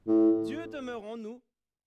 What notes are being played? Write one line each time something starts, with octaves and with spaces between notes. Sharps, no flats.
A2